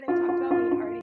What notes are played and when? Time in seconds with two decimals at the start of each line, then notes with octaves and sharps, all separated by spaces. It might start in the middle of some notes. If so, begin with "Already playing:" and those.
0.08 F4
0.29 F4
0.51 F4
0.72 F4